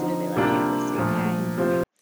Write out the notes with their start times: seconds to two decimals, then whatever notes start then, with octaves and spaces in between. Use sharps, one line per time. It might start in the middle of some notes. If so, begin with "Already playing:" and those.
Already playing: D3 F3 C4 D#4
0.36 C3 G3 A#3 D4 F4
0.96 A#2 F3 A3
1.57 C3 F3 C4 F4